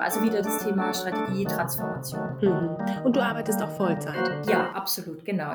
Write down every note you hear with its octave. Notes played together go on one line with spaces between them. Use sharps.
A3 D4 A4
F#3
A3 D4 A4
F#3
A3 D4 A4
F#3
A3 D4 A4
C3
D#3 F#3 A3
C3
D#3 F#3 A3
C3
D#3 F#3 A3
C3
D#3 F#3 A3
D#3
G3 A#3
D#3
G3 A#3
D#3
G3 A#3
D#3
G3 A#3
D3
F#3 A#3 F#4 C5
D3
F#3 A#3 F#4 C5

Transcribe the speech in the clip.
Also wieder das Thema Strategie, Transformation. Mhm. Und du arbeitest auch Vollzeit? Ja, absolut, genau.